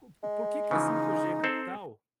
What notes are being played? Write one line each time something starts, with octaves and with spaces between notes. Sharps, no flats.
G#3
C#3 E3 F3 D#4
C4 A4 C5